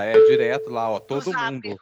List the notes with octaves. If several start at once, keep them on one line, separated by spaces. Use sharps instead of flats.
A4